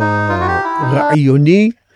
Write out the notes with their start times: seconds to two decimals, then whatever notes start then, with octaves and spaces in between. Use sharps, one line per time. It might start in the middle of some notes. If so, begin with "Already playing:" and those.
Already playing: D#4
0.29 F4
0.40 F#4
0.47 G4
0.64 E4
0.81 D#4
0.97 D4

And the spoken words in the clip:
הרעיוני,